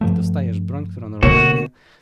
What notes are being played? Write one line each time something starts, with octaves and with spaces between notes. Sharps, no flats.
G2 F3 A3
D2 B2 D3 A#3 F#4 C#5